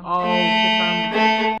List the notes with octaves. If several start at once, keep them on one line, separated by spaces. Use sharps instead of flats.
A3
A3